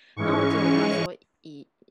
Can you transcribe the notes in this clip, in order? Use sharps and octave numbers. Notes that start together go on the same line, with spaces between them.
G#2 E3 G#3 C#4 C#6